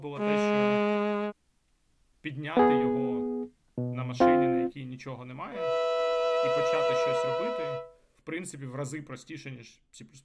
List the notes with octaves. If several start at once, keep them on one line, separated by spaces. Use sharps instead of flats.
G#3
B3 G#4
B2
C4 F4
B4 E5